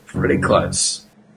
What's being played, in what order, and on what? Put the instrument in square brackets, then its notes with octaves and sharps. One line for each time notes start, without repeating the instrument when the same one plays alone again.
[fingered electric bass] D#1 F#2 C#3